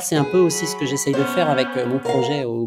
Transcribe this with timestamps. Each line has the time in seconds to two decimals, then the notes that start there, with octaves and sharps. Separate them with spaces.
0.16 G#4 B4
0.47 F#3 B5
1.13 B3 C#4 C5
2.05 A#4 F5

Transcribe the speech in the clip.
c'est un peu aussi ce que j'essaye de faire avec mon projet au